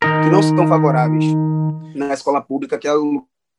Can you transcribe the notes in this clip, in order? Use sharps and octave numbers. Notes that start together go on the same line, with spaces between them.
D#3 D#4 A#4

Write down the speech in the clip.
que não são favoráveis na escola pública, que é o